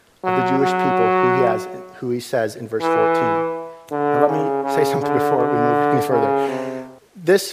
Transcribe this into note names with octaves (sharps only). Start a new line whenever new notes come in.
F#3
F#3
E3
D3
C#3
C#3
D3
D3
C#3
C3